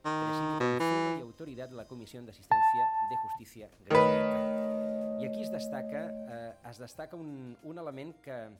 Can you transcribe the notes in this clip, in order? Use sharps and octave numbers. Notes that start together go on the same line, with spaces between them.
D#3
B2
E3
A5
D#3 A3 B4 C#5 D#5